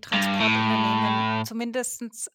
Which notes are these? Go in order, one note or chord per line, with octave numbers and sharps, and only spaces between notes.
G2
A2